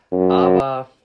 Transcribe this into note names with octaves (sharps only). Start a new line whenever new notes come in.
F#2